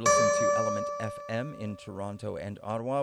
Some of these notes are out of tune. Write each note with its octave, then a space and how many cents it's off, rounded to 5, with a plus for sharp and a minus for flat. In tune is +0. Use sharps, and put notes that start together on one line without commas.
D5 -20